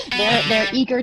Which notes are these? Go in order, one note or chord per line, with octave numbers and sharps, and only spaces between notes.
B3
D3
G3